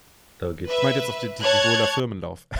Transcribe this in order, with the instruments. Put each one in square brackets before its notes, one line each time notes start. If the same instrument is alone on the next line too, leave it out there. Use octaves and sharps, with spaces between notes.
[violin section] B4 E5
C#5 A5 F#6 G#6